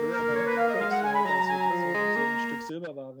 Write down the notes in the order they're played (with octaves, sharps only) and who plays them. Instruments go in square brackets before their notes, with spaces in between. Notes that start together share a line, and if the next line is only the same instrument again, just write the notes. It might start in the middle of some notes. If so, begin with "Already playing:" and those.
Already playing: [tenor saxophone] A#3
[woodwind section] A#4
C#5
B4
F5
D#5
[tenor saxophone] F#3
[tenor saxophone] G#3 [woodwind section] F5
[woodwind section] F#5
G#5
B5
[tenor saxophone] F#3 [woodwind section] A#5
[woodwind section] A#5
G#5
A#5
[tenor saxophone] F3
G#3
A#3